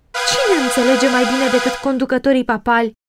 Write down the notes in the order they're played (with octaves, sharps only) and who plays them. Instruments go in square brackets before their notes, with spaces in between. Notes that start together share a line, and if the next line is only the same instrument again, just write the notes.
[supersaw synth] B4 F5 G5 D#6 F#6 G#6